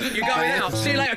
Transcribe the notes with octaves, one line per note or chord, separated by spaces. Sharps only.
F5 G5 G#5 A#5 A#6
B4
A2